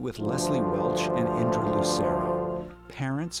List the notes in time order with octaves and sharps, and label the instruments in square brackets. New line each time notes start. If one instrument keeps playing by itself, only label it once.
[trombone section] D2 G2 F3 A3 D4 C5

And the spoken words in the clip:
with Leseliey Welch and Indra Lusero, parents